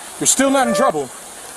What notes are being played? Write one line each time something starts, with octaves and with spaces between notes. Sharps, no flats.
D5
C5
D5